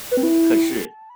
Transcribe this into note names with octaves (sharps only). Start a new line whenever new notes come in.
B4
C4
E4